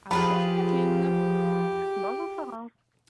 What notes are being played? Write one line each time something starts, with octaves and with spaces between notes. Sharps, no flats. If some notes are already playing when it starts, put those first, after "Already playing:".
F3 F4 G4 G#4 B4 B5